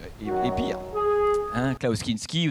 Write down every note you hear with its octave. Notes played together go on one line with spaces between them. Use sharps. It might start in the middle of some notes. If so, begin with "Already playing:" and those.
F#2 D#3 F#3 F#4
G#4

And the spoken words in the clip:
et, pire. Hein, Klaus Kinski.